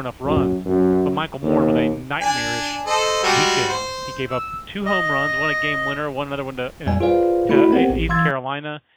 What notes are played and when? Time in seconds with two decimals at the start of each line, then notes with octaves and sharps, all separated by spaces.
0.25 F#2
0.66 F#2
1.43 D#2
2.21 D4 G#5
2.86 A4 C5 D#5
3.23 G3 G#3 F#4
3.68 C5
4.29 E6
4.86 D#5
6.86 F2 G3 D5 G#5
7.00 F4 G#4 B4 C5 D5 F5
7.49 A3 E4 F#4 B5
7.72 B3 C4 G4 A#4 C5 F#5
7.90 A1
8.09 E3 F5 C6 E6 G#6 A6